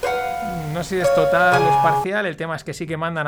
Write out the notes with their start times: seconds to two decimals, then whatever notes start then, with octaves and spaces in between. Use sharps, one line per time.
0.03 B4 C5 F5 F#5
1.00 C#5 F5
1.52 C#3 D4 G#5